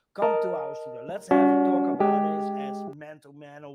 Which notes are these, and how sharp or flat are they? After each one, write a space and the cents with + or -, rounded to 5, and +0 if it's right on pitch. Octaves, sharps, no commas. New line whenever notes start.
A#4 +0 D#5 +0 A5 +0
G3 +5 C#4 +40 F#4 -10
G#3 +0 G4 +0